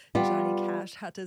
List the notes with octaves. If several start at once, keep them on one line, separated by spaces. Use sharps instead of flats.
G3 B3 F4